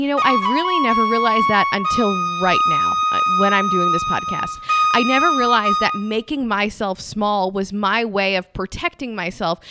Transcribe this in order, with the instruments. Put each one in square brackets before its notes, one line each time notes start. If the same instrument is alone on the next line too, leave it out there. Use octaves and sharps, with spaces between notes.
[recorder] D#6
C#6
C#6
B5
C#6
C#6
D#6
D#6
D#6